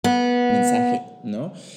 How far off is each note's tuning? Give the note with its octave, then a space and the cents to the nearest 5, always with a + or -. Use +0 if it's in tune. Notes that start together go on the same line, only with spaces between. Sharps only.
B3 -20